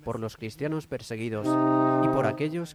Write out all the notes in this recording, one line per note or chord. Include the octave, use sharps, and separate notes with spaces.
C3 D#4